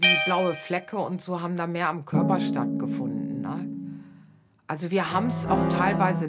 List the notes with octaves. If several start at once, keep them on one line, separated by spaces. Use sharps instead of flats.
D#5 G5
D#3 F#3 G#3 A3 C#4
G#2 E3 F#3
C2 E3 F3 G3 C4 C#4
E3